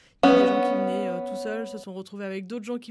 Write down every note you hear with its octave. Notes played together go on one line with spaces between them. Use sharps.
B3 C#4